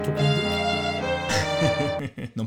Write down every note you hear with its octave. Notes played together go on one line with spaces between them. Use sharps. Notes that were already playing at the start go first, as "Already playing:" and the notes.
Already playing: F2 D3 G#3
G#3 F5
F2
D3
F2 C5
D#3
D5
F2